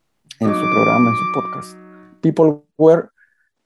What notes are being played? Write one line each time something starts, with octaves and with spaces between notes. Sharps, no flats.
F#3 D#4 D6